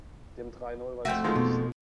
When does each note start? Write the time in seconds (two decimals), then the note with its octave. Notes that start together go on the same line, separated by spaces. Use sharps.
1.05 F2 A3 F#4 E5 G5
1.24 D#3 F3 G#3
1.35 B2